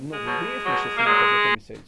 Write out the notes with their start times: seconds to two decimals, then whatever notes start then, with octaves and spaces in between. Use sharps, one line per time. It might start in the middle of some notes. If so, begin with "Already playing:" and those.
0.13 G#3
0.24 B2 F#3
0.66 B2 F#3
0.97 A#3
1.06 A#2 F#3 G#3